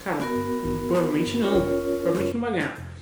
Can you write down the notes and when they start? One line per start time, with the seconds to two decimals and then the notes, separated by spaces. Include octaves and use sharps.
0.22 B3 F#4 A#4
1.43 C#4 F4 A#4 C#5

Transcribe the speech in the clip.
Cara, provavelmente não. Provavelmente não vai ganhar.